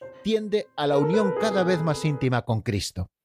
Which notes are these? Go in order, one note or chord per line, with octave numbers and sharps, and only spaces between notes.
C5
A#4
A4
B4
A4
G#4
G#4
A4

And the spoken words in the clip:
tiende a la unión cada vez más íntima con Cristo.